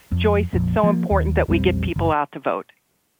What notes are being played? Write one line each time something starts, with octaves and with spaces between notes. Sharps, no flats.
F2
A#1 F2
F3 A#3
D#2
A#1 E2 G3 C4
F#1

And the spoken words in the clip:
Joyce, it's so important that we get people out to vote.